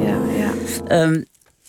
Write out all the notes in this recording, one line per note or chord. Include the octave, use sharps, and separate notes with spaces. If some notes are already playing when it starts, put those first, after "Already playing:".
Already playing: F2 C#3 E3 G#3 A#3
C4
A3 B3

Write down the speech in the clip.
Ja, ja. Ehm,